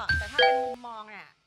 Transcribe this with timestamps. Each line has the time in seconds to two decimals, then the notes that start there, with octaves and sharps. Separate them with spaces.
0.09 G6
0.38 B4 E5 G5 G#6